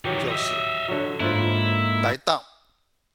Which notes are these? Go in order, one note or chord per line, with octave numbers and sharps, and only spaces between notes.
D#3 E3 F#3 G4
D#5 E5
D3 F#3
G#2 A#3 E4 F4 C5 F#5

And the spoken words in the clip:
就是来到